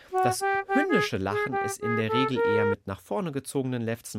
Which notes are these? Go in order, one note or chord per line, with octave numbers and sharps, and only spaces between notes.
F#4
G4
G4
G#4
G#4
G4
G#4
A4
A#4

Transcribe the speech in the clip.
Das hündische Lachen ist in der Regel eher mit nach vorne gezogenen Lefzen.